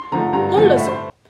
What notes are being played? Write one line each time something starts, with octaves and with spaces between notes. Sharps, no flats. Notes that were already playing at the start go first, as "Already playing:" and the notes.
Already playing: C6
D3 F3 A3 A#5
G2 A#5
D3 F3 A3
A2 E5
C5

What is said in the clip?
Non lo so.